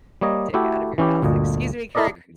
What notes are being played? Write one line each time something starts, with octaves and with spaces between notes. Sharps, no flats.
G3 A#3 C#5 D#5
A3 E4 F#4 G4 A4
E3 C#4 E4 G4
G1 D2 A#2 D#5
E4 A4 A#4 D5 D#5